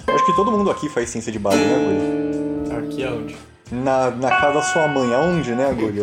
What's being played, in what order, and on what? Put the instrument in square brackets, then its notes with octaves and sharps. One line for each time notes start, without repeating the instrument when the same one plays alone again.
[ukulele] C5
[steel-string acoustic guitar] D#2 A#3 D4 A4 D5 G#5
[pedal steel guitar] F#4 [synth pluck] F#5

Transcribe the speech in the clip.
Acho que todo mundo aqui faz ciência de base, né, Agulha? Aqui aonde? Na, na casa da sua mãe, aonde, né, Agulha?